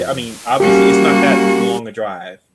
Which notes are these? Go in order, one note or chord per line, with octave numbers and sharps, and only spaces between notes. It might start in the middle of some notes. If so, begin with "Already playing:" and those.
G3 A#3 C#4 F#4 G4